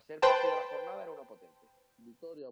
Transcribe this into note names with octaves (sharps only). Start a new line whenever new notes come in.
B4 C5 G5 A5